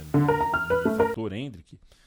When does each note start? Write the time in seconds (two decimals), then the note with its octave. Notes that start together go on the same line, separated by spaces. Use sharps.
0.14 D3
0.28 A#4
0.41 A#5
0.54 F6
0.70 B4
0.85 A3
1.00 A#4